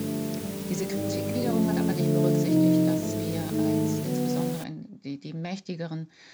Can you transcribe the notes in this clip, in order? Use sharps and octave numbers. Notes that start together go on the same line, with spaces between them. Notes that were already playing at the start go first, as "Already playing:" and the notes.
Already playing: G2 D3 F3 A3
A1 G2 D3 G3
G#1 G#2 E3 G3
F2 C#3 F3 A3
D3 F3 A3
C3 F3 A#3 D#4
A1 G#2 F3 A3
G#2 D#3 F#3 A3
D3 F#3 B3